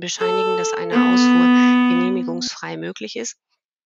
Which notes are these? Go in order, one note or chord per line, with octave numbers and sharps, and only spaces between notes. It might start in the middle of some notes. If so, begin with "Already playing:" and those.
A4
B3